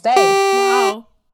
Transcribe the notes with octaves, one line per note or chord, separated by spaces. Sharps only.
G4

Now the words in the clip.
day. Wow.